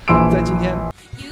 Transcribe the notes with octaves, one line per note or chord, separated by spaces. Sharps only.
A#1 E3 F3 C6 E6 D7